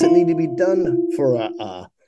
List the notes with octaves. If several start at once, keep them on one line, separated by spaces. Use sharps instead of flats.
E4 F4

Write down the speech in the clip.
that need to be done for a, a,